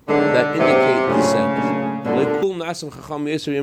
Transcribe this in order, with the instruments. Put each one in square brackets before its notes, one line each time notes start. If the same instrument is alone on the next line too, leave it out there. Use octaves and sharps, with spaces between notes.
[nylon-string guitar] F#2 D#3 G#3 B3 D4 [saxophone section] D3
[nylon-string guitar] F#2 D#3 G#3 B3 D4 [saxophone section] C3
[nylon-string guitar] A#2 F#3 A3 D4 F4 [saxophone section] C#3
[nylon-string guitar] A#2 F#3 A3 D4 F4
[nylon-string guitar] B2 G3 A#3 D4 F4 [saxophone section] D3
[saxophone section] D3